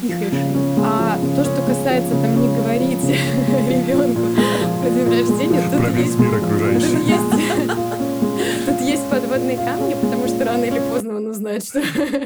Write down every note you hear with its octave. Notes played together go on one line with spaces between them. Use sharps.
F3
C#3
C#4
G#3
F3
C#3
C#4
G#3
F3
C#3
C#4
G#3
F3
C#3
C#4
G#3
F3
A#2
A#2
G#3
F3
A#2
A#2
G#3
F3
A#2
A#2
G#3
F3
A#2
A#2
G#3
G#3
A#2
F4
C#4
G#3
A#2
F4
C#4
G#3
A#2
F4
C#4
G#3
A#2
F4
C#4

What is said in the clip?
их решение. А то, что касается там не говорить ребенку про день рождения, тут Про весь есть мир Тут окружающий. есть, тут есть подводные камни, потому что рано или поздно он узнает, что